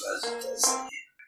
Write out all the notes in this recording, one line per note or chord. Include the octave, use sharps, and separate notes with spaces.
A#3
C4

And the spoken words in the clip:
すね。